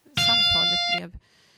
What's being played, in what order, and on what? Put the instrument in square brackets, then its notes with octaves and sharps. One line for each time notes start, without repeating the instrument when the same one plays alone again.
[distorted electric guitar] F5